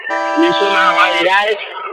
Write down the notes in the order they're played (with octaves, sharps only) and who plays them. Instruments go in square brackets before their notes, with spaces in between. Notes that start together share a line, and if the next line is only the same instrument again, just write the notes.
[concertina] E4 D5 G5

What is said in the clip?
من سمعة وغير ذلك